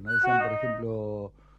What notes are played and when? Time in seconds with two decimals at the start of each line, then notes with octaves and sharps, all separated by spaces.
0.07 F#6
0.23 F#4
0.39 D#4